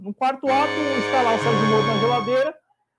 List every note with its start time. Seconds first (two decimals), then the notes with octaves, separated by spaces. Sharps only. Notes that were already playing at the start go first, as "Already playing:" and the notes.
0.47 G#2 C#4 D5 C#7
0.93 A#4
1.42 C#3 C#4 D4 C#6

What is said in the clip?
No quarto ato está lá o Sérgio Moro na geladeira